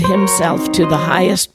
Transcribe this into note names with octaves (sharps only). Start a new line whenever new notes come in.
C5
F#3 A#4 C#5
C4 D#4
F#3 C5 D#5
C4